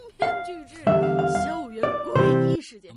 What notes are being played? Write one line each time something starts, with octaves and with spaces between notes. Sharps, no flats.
F5
E2 D3 G3 E5
F5
F5
F5
D5
C3 E3 G3 C4 C5